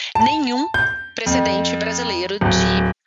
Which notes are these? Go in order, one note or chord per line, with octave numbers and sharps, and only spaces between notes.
A5
G6
F2
D1